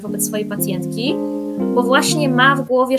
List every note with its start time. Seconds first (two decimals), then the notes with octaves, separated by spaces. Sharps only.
0.06 D#3 G3 A#3 D4 G#4
0.56 D#3 G3 C4 F4 C5
1.07 G#3 D4 G#4 C5
1.58 G3 C4 F4 A#4
2.08 D#3 A#3 F4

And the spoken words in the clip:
wobec swojej pacjentki, bo właśnie ma w głowie